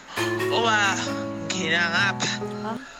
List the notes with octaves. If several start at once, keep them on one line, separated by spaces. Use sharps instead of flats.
A2 F4
F#4
A2
B3
G#3 C#4
F#3
B2
G#4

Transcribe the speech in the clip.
owangena ngapha.